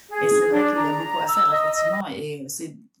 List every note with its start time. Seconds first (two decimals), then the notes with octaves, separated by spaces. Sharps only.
0.09 G#4
0.50 D4
0.75 A#5
1.27 E6
1.51 D#5